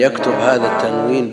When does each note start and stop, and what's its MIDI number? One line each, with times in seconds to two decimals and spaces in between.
0.18 0.51 49
0.18 0.51 57
0.18 0.51 62
0.18 0.51 63
0.59 0.85 40
0.59 0.85 55
0.59 0.85 57
0.88 1.20 50
0.88 1.20 54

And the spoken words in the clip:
يكتب هذا التنوين